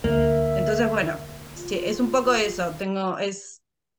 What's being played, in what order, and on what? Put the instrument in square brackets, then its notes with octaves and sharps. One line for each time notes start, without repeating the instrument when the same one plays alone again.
[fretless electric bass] D2 [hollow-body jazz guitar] A#3 [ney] E5
[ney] F4